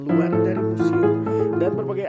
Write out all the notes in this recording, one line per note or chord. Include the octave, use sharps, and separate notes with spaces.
F3 E4
A2 A4
A2 A4
E3 F4
F4
A2 G#4
A2 A4
G#4
E3 F4
G#4
C3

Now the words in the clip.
luar dari museum dan berbagai